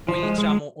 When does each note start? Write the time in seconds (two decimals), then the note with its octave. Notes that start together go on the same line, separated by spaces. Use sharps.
0.09 F3
0.23 G#3
0.38 G#3